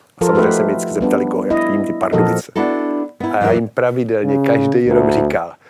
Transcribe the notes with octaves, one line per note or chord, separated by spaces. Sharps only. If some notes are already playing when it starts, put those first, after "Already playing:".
F3 F4 A4 A#4
A3 D#4 F#4 G4 B4
G3 B3 D4
E4 D#5
A#2 F3 F#4 A4 A#4 D#5
B3 D4 E4 F#4 A4
B3 E4
F#2 E3 F#3 A#4 E5
C#3
D2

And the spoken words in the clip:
a samozřejmě se mě vždycky zeptali, koho, jak vidím ty Pardubice. A já jim pravidelně každý rok říkal,